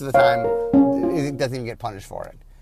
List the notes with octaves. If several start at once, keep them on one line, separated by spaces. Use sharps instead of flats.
C#5 F5
A#4
C#4
F4